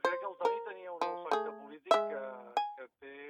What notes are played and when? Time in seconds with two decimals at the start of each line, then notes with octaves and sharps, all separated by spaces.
0.05 C5
0.45 A#4
1.01 F3
1.31 A3 G#4
1.91 G#3 E5
2.57 G#5